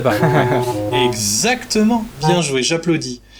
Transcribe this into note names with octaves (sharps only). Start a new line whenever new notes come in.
G#2
B2
B2
G#2
B2
D#3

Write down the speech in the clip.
pas. Exactement, bien joué, j'applaudis.